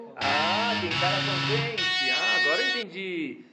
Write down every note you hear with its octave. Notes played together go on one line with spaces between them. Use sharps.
G#2
C#3 E3
F#4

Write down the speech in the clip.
Ah, quem cala consente. Ah, agora eu entendi.